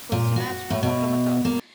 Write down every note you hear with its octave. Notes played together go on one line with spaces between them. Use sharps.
A#2
F#4
A2
B2
A#3